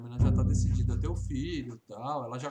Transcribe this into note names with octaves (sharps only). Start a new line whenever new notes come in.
A#1 F#2 G3 B3